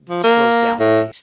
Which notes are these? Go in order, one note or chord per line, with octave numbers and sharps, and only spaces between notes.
F3
A#3
A2